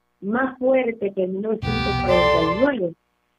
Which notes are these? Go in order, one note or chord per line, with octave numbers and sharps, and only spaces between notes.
C2 F2 B2 B3 G4
A4 D5 C6